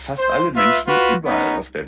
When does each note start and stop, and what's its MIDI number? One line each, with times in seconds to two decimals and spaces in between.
0.18 0.46 72
0.55 0.78 65
0.55 0.78 71
0.55 0.78 76
0.87 1.13 65
0.87 1.13 66
0.87 1.13 71
1.26 1.56 59
1.26 1.56 61
1.26 1.56 63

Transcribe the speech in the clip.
fast alle Menschen überall auf der